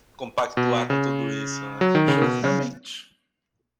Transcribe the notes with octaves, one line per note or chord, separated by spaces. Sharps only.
B2
C#3
F#3
D#3
C#3
B2
C#3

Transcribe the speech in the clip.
compactuar com tudo isso, né? Justamente.